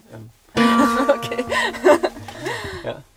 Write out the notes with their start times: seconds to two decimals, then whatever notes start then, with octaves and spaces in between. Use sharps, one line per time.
0.57 A#3 A#4 B4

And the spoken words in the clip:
Ähm. okay. ja.